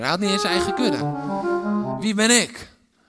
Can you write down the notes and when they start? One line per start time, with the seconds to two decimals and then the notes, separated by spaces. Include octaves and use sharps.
0.20 G#4
0.49 F4
0.65 G4
0.78 D4
1.00 D3
1.13 C#4
1.28 G3
1.43 F4
1.62 G#3
1.83 C3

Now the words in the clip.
Hij had niet eens zijn eigen kudde. Wie ben ik?